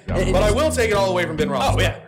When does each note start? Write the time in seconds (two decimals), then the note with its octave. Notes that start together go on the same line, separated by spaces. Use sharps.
0.08 F1
0.49 E2
0.93 A#2 D#3
1.37 G3 C4
1.67 G#1 C4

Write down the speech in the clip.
Yeah. And- and but I will take it all away from Ben Roethlisberger. Oh yeah.